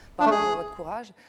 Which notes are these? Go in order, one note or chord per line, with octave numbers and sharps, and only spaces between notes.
D4
A3
G#4